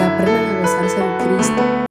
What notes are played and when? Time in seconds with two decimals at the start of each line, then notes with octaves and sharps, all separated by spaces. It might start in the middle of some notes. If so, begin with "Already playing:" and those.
Already playing: F#2 D3 E4
0.26 A4
0.64 B4
0.83 A4
1.00 F#4
1.19 B3
1.39 D2 D3 A3
1.57 B3